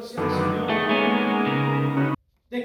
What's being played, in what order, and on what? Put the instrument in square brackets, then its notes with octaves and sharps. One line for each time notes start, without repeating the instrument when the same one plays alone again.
[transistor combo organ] F#2 D3 D#3 [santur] B3 A4
[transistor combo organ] D#3 C#6 [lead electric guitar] A3 [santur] D#4 G#4 D#6
[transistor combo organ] G#3 A#3 [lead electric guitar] B3 C#4
[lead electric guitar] C#3 [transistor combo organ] A#4
[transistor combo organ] C#4 D#4 F#4 [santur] D#5 B5